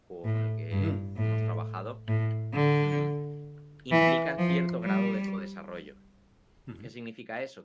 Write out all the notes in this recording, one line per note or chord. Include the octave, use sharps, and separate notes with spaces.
A2
G2
A2
A2
D3
E3
F3
G3